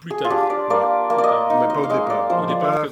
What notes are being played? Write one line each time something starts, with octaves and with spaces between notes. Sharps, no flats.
G#4
F4
D4 G4
D5
A#3 D5
A#3
D5
D#5
D#4
D#5
F5
G#3 D#5
D5
F3 C5
D5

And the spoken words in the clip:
Plus tard. Ouais. Plus tard. Mais pas au Euh, départ. Au, au départ,